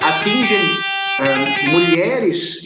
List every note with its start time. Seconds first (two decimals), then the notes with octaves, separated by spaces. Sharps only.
0.02 G4
0.22 G#4
0.43 G4
1.26 G4
1.36 G#4
1.46 G#4
1.57 G4
1.67 F4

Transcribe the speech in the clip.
atingem mulheres